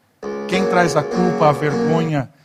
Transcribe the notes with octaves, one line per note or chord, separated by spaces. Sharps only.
C#2
C#3 F#3 A#3
C#2
C#3 F#3 A#3
C#2
C#3 F#3 A#3